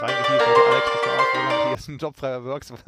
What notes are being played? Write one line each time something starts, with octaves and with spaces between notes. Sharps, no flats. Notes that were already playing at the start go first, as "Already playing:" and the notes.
Already playing: D4
G4 D5 D6
D5 D6
A#3 A#4 A#5
C5 C6
A#3 D5 D6
D5 D6
G4 D5 D6
C5 C6
D#4
D5 D6